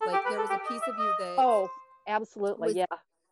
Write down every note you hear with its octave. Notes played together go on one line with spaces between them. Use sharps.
A4
G4
B4
A4
G4
D#5
E5
D#5
C5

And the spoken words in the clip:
Like there was a piece of you that oh, absolutely, was, yeah